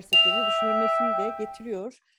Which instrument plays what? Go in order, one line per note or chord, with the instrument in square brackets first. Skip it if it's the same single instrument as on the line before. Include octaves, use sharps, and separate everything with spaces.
[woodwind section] E5 G5 [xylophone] F7